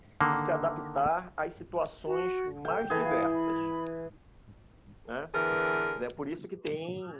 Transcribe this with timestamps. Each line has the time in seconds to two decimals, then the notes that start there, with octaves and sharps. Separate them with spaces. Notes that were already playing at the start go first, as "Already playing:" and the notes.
0.21 D3 D#3 A#3
2.07 F#4
2.65 A4 G5
2.90 E3 G#4 A4
3.05 F5
3.33 B5
5.34 D3 E3 B3 G#4 A#4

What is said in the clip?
de se adaptar às situações mais diversas. Né? É por isso que tem